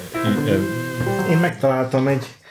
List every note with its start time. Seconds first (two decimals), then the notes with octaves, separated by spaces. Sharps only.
0.14 E4 C5
0.27 B3
0.37 D3
0.50 E3
0.60 C5
1.06 G3
1.18 F#3
1.29 F#3